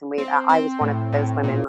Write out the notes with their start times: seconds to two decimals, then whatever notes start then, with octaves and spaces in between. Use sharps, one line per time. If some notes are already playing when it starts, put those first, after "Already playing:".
0.18 C4
0.49 C4
0.81 A2
1.13 A2
1.43 A#2